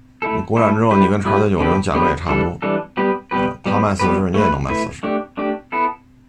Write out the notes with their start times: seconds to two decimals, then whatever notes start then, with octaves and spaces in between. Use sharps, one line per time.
0.22 A3 E4 A4
0.56 A3 E4 A4
0.91 G3 E4 G4 B4
1.25 G3 E4 G4 B4
1.60 D3 B3 G4 B4
1.94 D3 B3 G4 B4
2.28 E3 G3 D4 A4
2.62 E3 G3 D4 A4
2.97 G3 B3 G4 B4
3.31 G3 B3 G4 B4
3.66 G3 B3 G4 B4
3.99 G3 B3 G4 B4
4.34 A3 E4 B4
4.69 A3 E4 B4
5.03 A3 D4 G4
5.37 A3 D4 G4
5.72 B3 E4 A4